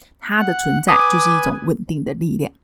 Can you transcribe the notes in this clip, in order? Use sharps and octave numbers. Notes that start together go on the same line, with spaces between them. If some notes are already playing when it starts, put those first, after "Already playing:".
F#5
B4 G#5 D6 D#6